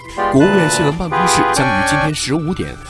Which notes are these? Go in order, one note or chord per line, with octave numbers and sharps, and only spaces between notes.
G#3 B3 F4 G4 D5
D2 A#2 B4 A5 F#6
B3 F4 G4 G#4 B4
C#4 D4 D5 G5 G#5 C#6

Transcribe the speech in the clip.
国务院新闻办公室将于今天十五点